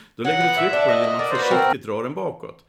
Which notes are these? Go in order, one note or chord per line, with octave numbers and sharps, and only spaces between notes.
F#3 F#5
B3
A#2 E5
D4
F#4 D#5
A#3
A#3 D5
F#4 C5
B4
C4 A#4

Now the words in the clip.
då lägger du tryck på den genom att försiktigt dra den bakåt.